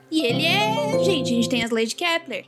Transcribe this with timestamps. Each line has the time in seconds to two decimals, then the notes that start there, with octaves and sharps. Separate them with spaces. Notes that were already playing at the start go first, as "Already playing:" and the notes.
0.20 E5
0.29 C3 E3 G3 C4 F5
0.45 E5
0.61 E5
0.77 D5
0.93 A2 E3 B3 F4 C5